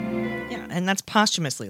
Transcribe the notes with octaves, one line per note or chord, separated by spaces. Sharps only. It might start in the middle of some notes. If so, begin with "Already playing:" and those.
Already playing: D2 C3 G3 C4 F4
B4